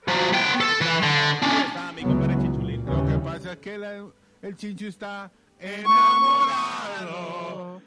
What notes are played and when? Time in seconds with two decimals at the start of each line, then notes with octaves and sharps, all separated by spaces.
0.08 F3 F#3
0.33 B3 G5
0.61 A4
0.81 E3 B4
1.03 D3
1.43 C#4 D4
2.02 C#2 C#3 E3 F#3 B3
2.53 A#2
2.86 D#2 C#3 E3 G3 C#4
5.86 C#6